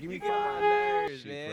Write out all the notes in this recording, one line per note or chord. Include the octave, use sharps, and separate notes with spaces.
G#4
G#4